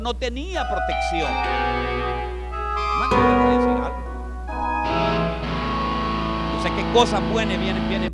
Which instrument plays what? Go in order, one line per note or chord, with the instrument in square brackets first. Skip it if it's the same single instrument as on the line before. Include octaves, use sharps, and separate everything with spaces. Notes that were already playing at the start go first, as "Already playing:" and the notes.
[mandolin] E5 F#5 D#6
[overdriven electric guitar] G5
[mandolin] C4 F#5 A#5 [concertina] G#4 D6 [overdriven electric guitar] C5
[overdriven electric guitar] B3 F#4 [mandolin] G6
[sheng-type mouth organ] G#4 E5
C6 D6 D#6
[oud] B3 [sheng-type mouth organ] C#4 A#4
[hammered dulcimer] F#4
[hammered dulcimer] B3 D#4 [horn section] G#5
[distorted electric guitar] E3 G4 [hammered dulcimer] G#3 E5
[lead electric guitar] E2 A2